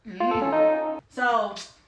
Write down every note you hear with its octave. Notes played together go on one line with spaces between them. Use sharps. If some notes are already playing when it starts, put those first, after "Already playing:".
F4
A4
C#4
D#4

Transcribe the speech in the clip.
Mm. So